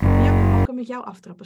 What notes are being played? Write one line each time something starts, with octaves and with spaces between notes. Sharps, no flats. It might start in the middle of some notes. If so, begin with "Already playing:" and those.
F#1